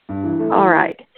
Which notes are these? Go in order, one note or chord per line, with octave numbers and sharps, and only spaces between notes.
G2
E3
A3
E3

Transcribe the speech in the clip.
All right.